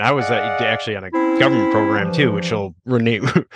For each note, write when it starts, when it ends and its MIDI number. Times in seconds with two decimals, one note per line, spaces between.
0.19 0.91 68
0.19 0.91 74
0.19 0.91 75
0.19 0.91 77
0.19 0.91 78
1.13 1.95 60
1.13 1.95 61
1.13 1.95 64
1.97 2.62 43
1.97 2.62 52
1.97 2.62 53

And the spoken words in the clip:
I was uh, actually on a government program too, which will remain